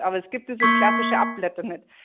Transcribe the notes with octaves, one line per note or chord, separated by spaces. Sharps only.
A#3 C#6 G#6 B6